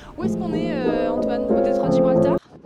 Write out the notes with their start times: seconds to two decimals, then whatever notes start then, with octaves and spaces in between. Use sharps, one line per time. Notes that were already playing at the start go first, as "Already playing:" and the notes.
0.20 A2 F3 G#3
0.52 F3 A#3 D#4 G#4
0.84 B3 D#4 G#4 C5 D#5
1.17 A3 C#4 F#4 B4 D#5
1.49 G#3 C4 F4 A#4 C#5
1.83 C#3 F3 A3 C4
2.14 A2 F3 A3 C#4